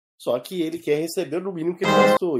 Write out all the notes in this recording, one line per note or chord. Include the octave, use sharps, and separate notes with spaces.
G#2 G3 C5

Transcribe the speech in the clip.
só que ele quer receber no mínimo que ele gastou.